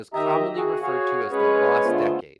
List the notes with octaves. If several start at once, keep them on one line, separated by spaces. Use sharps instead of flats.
D#3 G4 D#5 E5 A#5
F#4 G#4
F#4 G#4 C#5 F5
G#3 C#4 G#4 B4 C#5
D3 A3 B3 F4 C5